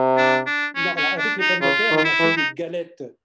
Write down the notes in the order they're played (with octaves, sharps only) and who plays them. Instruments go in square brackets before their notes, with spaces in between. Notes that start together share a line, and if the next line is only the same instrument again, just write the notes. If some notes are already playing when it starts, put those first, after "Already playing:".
Already playing: [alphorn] C3
[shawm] D4
D4
C#4
C#4
D4
D#4
[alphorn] C#3 [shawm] F4
[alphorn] D#3
[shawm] F4
E4
[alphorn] E3
[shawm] D#4